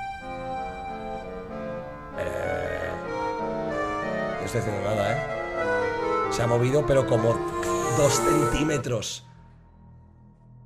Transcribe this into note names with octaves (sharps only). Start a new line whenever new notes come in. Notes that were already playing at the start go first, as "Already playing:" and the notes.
Already playing: G5
F3 G#3 C4
F#2
D3 F3 A3
F#2
D3 F3 A3
D3
F3 G#3 C#4
D3 F#5
D#5
F3 G#3 C#4
G#2 A#4
D#3 F#3 A3
G#2 D5
D#3 F#3 A3 D#5
F#5
D3 F5
F3 A#3 C#4
D3 E5
F5
E5
F3 A#3 C#4 E5
G#2 B4
A#4
E3 G#3
A4
G#2 G4
G4
E3 G#3 F#4
F4
F#2 E4
D#3 G#3 F4
F#2 F4
F4
D#3 G#3 G4
G#4
A#4
A#2 A4
A#4
G3 B3 B4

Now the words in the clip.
Eh, yo no estoy haciendo nada, ¿eh? Se ha movido, pero como dos centímetros.